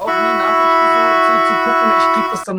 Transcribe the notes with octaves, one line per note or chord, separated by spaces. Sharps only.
E4 F#4 B5 C#6